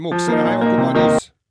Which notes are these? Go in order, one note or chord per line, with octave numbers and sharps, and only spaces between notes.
F3
A#3 D#4
A#2
A#3 D#4
C3
D#3 A#3 D#4